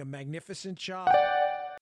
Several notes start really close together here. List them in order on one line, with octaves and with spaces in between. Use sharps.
F#5 G5 D5